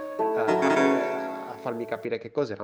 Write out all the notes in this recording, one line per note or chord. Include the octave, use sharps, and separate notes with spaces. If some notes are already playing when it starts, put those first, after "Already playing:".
Already playing: D#4 C#5
A3 E4 A4
D#3 F#3 A3 E4
C#3
D#3
C#3 E4 B4 E5